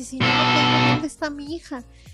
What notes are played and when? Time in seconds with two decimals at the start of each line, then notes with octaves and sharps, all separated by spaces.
0.21 B2 A4